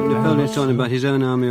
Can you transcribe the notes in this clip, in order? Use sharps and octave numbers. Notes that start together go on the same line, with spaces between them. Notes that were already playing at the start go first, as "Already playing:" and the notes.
Already playing: A3